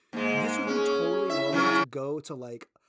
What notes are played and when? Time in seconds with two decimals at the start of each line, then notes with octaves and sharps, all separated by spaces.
0.13 G#2 G#3 A#3
0.67 C#4 G#4
1.30 E4 E5
1.53 C#3 F#3 C#4